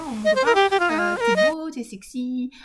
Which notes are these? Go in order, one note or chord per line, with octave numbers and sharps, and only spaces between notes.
D#5
C5
A#4
G4
G4
F4
D#4
F4
C5
A#4
D#5